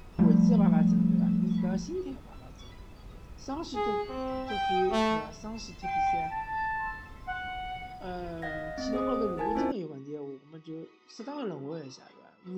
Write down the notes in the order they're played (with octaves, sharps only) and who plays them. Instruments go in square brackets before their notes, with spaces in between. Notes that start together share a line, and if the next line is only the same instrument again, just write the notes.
[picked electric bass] F3 G3 A3
[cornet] G#4
C4
G5
A3
[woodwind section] G5
A5
F#5
[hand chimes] D#5 F5 F#5 G#6 A#6
C4 D#5
G#4 C5 F#5 D#6
E4 A#4 G#5 A5 G#6
A#3 C4 C#4 F4 C5